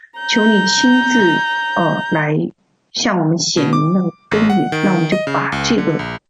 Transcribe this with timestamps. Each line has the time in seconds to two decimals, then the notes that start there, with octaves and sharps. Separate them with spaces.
0.20 A#5 G6
3.57 B2
3.73 D6
4.31 A1
4.50 F#5
4.72 D#3
5.12 D#5
5.27 C#3
5.52 C#2
5.78 D3
5.99 A#1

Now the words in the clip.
求你亲自呃来向我们显明那个根源。那我们就把这个